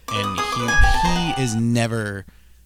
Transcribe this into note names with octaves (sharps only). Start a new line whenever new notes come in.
D6
B4 D5
D#6
G#4 D#6
D6
B4
D5 G#5
G4 G#5
A5
C5 D#5 A#5
F#5
G4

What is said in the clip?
And he he is never